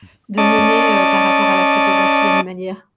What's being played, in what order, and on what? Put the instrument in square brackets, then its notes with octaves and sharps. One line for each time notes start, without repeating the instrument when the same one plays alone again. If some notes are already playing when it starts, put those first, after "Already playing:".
[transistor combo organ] C#4 D5 D#5 A5